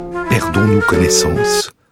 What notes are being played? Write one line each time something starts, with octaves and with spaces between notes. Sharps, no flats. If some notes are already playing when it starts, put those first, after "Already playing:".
Already playing: F3
F4
E4
E4
F4
A4
A#4
F#3 A4
G#4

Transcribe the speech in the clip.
Perdons-nous connaissance